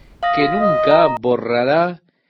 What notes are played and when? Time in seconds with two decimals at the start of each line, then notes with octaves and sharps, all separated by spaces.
0.23 F5 D#6 A#6
0.41 F#4
0.60 D#5
0.91 A#5